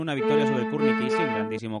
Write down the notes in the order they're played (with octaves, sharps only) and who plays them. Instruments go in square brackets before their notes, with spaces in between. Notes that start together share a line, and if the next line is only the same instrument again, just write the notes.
[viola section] A3 A4
A3 A4
A3 A4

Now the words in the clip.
una victoria sobre Courtney Casey, un grandísimo